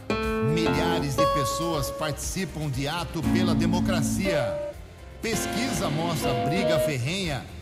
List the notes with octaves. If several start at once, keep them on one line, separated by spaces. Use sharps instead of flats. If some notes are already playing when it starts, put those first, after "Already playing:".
A3
F2
C#5
A2 A#3 C#4
D#4 D5
A2 C4 F4
B4 F5
A#3 B3 D#5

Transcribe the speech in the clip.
Milhares de pessoas participam de ato pela democracia. Pesquisa mostra briga ferrenha